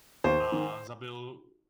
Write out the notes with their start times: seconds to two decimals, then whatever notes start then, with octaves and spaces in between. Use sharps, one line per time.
0.24 D#2 C5
0.52 D#3